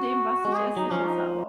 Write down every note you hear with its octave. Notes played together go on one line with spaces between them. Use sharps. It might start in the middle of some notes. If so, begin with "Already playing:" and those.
Already playing: F#4
G#3 F#4
G#4
F#3 D#4
F3 C#4
D#4